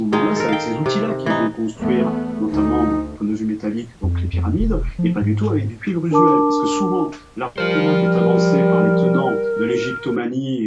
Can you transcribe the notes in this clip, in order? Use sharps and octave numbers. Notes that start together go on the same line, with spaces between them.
D#3 G#3 D#4
A4 A#4
F5 G5
C3
E3 D#4
E2 A3 B3
D2 D#4
F2
F2
E1
F3
G#2
D4 A#4 A5 D6
F3 G3 A#4 C5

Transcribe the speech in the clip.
moment-là, c'est avec ces outils-là qu'ils vont construire, notamment au point de vue métallique, donc les pyramides, et pas du tout avec du cuivre usuel. Parce que souvent, l'argument qui est avancé par les tenants de l'égyptomanie